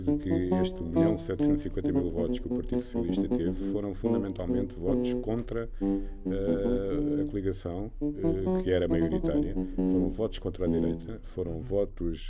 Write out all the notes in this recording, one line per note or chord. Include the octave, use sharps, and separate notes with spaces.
D3
E3
F#3
E3
D3
D3
C#3
A#2
B2
B2
B2
A#2
F#2
G2
B2
F#2
G2
A#2
B2
C#3
B2
G2
F#2
E2
A#2
B2
D3
D3
E3
F#3
E3
E3
F#3
E3
D3
F#2
F#2
E2